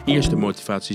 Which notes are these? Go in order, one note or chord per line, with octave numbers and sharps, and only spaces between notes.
D3 F#3 C#4 E4
E3